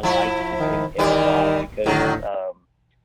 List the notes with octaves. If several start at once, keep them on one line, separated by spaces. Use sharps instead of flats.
F3 E4
D#3
D#3 E3 G3 D5
A2 D3 D#3 F#3